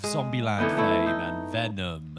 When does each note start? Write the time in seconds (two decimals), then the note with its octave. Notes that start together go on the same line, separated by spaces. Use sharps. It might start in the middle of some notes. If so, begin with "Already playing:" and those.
0.04 G#3
0.58 D3 E3 B3 D#4
0.77 A3 E4
1.06 D#4